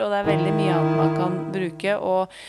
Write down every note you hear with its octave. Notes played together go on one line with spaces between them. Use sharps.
D#3 E4